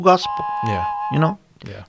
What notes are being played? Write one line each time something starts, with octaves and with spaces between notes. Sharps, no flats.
G#5 B5 C6